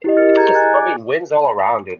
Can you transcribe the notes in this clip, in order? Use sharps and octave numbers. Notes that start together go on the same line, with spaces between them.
E4 G4 D#5
A#4 F6 A6 C#7
G#4 D#5 A#5 G6 G#6
G#5 F#6 G#6 A6
D6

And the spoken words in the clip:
it's just probably wins all around, dude.